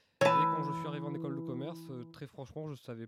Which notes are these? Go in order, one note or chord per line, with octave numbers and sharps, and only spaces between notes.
E3 B4 C#5 A5